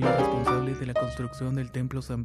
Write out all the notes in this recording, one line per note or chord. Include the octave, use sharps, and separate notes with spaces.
E3 B3 C4 A#4 D5 F5
G3 C#4 G4 G#4
D4 F#4 D6
D#5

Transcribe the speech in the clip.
la responsable de la construcción del templo San